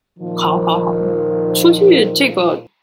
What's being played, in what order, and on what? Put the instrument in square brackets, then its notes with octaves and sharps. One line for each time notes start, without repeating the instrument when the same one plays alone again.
[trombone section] A#2 F3 [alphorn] D#3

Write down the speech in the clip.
好，好，好，数据这个。